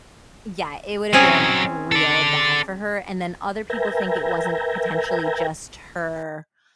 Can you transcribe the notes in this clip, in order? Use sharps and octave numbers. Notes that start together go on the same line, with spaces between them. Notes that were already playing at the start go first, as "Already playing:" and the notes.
F#3 C4 C#4 D#4 G#4
A4 D5
A#4 B4 E5 G5 G#5 A#5